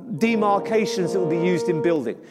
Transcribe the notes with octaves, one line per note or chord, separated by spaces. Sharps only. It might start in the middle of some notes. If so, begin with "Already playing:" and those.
D#2 C#3 F3 A#3 A#4
F2 F3 G#3